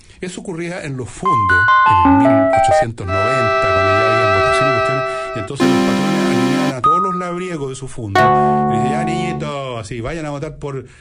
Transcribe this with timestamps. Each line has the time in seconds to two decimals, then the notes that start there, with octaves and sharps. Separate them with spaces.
1.25 C6
1.50 F#6
1.68 C6
1.86 A5
2.05 C#4
2.25 E5
2.53 G5
2.71 D#5
3.07 G4 E5
5.60 G3 C4 F4
6.84 D#6
8.15 D2 F#4 E5